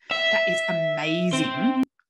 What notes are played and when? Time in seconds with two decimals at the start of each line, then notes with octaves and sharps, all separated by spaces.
0.11 E5
1.33 C4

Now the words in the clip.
That is amazing